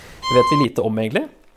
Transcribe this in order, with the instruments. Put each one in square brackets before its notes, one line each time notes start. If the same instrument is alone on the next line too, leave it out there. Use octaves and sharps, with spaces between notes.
[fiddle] C6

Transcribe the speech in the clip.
Det vet vi lite om, egentlig.